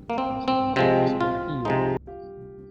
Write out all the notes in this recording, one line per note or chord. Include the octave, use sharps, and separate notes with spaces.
A#3
C4
C4
C3 F3 G#3 C4
F4
C3 F3 G#3 D#4